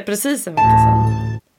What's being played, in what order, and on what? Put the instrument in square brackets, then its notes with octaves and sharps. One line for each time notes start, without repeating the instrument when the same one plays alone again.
[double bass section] A1 D2 A2 [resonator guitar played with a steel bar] A5